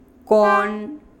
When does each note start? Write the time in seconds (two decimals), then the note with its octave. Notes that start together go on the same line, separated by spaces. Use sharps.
0.43 G4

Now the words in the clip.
con